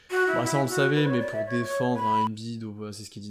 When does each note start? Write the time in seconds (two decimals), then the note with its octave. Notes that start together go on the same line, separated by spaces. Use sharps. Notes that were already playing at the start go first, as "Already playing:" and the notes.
0.11 F#4
0.27 E4
0.43 E4
0.69 F#4
0.95 B4
1.07 C#5
1.20 D5
1.32 E5
1.46 C#5
1.96 B5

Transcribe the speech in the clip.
bah, ça on le savait, mais pour défendre un Embiid, bah, c'est ce qu'il dit